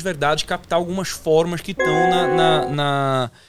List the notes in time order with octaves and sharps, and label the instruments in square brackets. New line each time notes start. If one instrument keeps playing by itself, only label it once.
[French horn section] B3 C4 F#4 [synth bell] C5 G#6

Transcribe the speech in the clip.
verdades, captar algumas formas que estão na, na, na,